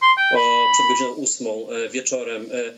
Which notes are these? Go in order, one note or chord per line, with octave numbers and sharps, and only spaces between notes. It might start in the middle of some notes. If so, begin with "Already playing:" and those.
C6
G5
B5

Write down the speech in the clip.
o, przed godziną ósmą e, wieczorem